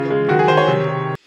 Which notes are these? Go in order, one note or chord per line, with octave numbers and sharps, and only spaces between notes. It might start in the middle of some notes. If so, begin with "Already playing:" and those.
Already playing: C#3 F4
G#3
D#3 F#4
G#4
D#3 C5
C#5
C3
C3